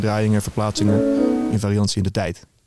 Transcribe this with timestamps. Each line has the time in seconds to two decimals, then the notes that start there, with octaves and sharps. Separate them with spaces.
0.77 D#4
0.87 A3 C#4
1.17 B3 D#4
1.41 D#4